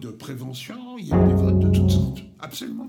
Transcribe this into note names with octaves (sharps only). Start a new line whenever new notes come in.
C2 F#2 C3 F#3 G#3